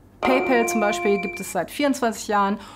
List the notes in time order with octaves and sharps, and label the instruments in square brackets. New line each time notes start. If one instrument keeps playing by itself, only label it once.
[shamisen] D#3 F#3 [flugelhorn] F4 [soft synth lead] D7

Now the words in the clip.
PayPal zum Beispiel gibt es seit 24 Jahren